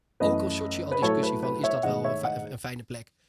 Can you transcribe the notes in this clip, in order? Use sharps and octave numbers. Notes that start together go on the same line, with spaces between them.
F#2 E3 A3 B4 D#5
B4
A2 F#3 A3 A4 C#5
B4
B4
C#5 E5
E5
G#2 D#3 A3 D#5 F#5
C#5 E5
D#5 F#5